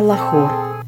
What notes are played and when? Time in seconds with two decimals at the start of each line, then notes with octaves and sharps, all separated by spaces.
0.10 C4 A4
0.32 G#4